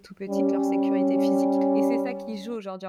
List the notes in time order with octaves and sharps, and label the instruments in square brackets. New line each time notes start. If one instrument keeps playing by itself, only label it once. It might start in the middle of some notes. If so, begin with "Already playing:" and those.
[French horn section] G3 C#4